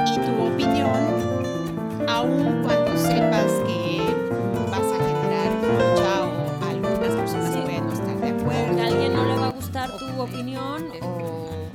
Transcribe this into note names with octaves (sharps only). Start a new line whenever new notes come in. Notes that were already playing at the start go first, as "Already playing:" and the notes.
Already playing: A#3 G5
C3
F3
A3 F5
A#2 E5
F3 D5
C4
E3
A3
D4
E3
A#3
D4 D5
D5
E3
F5
A#3
E5
G3 C5
A2
E3
A4
C4 A#4
A#2
A3
C4 A4
D3 A4
G3 A4
A3
A#4
A#2
C5
F3
D5
D4
D3
G3
A3 D5
A#4
A2
G4
E3
A4
C4
A2
G3
A#3
D3
F3
G3 A#4
A2